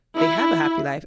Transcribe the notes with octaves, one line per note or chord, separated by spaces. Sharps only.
E4